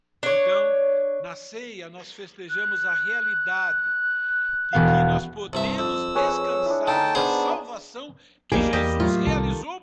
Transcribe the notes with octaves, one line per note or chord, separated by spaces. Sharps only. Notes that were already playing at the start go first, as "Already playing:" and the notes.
D4 C#5
F#6
E1 B3 F5
C2 G2 E5
F2 E6
G#4 B4 C#5
D4 E4
D3 D#4 G5 A5
B3 D4 G#4 C5
A#1 E2 A#2 G3 A#3 D#4 G#4 D6
E2 G3 G4 D#5
A2 F#3 F4
C2 D#3 A4